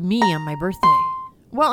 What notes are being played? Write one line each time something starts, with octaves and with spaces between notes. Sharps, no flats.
A#5
C6